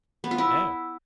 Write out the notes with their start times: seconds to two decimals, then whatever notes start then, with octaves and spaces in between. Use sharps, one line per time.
0.24 B3
0.31 F4
0.38 E4